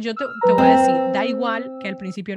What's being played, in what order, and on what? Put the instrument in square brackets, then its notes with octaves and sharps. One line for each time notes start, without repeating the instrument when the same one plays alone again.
[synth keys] E6 F6
F#3 B4 A#5
[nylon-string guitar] C4 [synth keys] E6